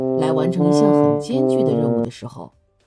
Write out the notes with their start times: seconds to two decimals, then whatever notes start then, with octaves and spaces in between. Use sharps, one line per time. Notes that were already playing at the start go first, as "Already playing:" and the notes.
Already playing: C3
0.57 D3
1.33 C3
1.70 A#2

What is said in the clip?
来完成一项很艰巨的任务的时候，